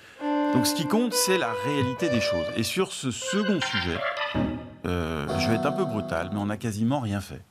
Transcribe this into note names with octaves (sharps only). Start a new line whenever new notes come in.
D4 C5
B4
B4
D5
C5 F#6
G5 A#5 C6 F6 G6 A6
C#5 D5 E5 F5
D5 A5 B5 D#6
E2 G#2 B2 C#4 D#4
A2 D#3 F#3 A3 B3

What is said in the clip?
Donc ce qui compte, c'est la réalité des choses. Et sur ce second sujet, euh, je vais être un peu brutal, mais on n'a quasiment rien fait.